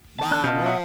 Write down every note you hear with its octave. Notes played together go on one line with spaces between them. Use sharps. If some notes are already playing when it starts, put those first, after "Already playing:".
E2 A5
D4 F#6
B2 C#4 F4 D#5 A5 F6 G6
E5 F#5 D#6